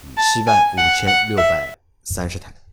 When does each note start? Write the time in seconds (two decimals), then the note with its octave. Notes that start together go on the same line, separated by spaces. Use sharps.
0.17 A5
0.47 G#5
0.78 F#5
1.07 F#5
1.38 E5